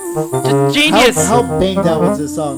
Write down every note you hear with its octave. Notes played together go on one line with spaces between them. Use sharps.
D#3
C3
C3
C#3
D#3
C#3
D#3
G3
F3
D#3
F3
G#3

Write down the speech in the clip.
Just genius. How banged out was this song?